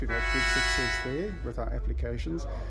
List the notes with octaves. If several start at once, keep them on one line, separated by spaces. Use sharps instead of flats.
F4 F#4 E5 F#5 G#5 B5